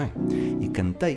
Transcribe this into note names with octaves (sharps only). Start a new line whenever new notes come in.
F#2 B2 D#3 F3 F#3 C#4